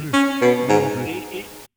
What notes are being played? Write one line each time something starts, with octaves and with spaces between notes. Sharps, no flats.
C#4
B2
G#2